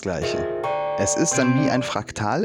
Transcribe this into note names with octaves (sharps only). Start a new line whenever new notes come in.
D#3 F3 G#4 E5
D3 G5 A#5 C#6
C3 C4 C6 G6 D7
D5